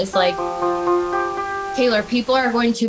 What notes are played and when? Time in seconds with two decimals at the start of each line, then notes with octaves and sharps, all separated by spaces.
0.13 G4
0.38 F3
0.62 F3
0.86 F3
1.12 G4
1.37 G4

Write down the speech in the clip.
is like, Taylor, people are going to